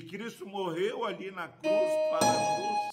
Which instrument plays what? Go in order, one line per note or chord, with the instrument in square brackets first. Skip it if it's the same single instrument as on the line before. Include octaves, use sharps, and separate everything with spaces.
[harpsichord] D#4
[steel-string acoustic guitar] G#5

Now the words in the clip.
Cristo morreu ali na cruz para nos